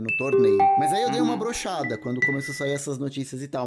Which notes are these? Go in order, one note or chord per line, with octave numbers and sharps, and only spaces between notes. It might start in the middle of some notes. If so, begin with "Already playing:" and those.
E7
G4
G5
D#4
B6
B6